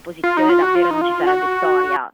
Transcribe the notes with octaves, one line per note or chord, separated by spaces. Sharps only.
F4
D#4
F4
F#4
F4
D#4
F4
F#4